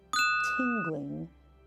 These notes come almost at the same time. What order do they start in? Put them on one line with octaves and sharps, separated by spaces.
D#6 F#6 E7